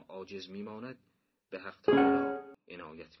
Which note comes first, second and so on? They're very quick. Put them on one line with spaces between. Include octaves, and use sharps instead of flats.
G#4 C#4 F#5